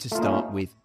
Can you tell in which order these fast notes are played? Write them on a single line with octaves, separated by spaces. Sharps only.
A3 F4 A#3 D#4 C#4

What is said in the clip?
to start with